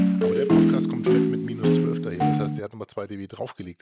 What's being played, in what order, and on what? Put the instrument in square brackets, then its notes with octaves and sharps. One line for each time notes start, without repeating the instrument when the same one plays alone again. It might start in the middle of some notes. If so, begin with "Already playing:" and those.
Already playing: [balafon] F#3 A3 C#4
A4
G#4
E3 G#3 B3 D4 E4
E3 A3 C#4 F#4
E3 B3 D4 G#4
D3 A3 D4 F#5